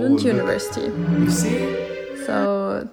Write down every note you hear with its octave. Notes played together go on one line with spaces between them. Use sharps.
G#4 B4 F6
G#4
D#2 E3 F3 D4 F#6
G4 A#4 B4 D5
C5
C#4 G6 A6